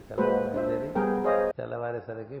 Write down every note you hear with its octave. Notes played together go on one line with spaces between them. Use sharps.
G#3 A#3 F#4 B4 C5
D4 C5 E5
G3 B3 G#4 A#4 G5
G#4 C5 C#5 D#5 F5